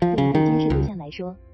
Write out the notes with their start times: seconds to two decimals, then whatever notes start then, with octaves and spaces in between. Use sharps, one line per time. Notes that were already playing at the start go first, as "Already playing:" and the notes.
0.02 F3
0.18 C#3
0.35 D#3
0.70 C#2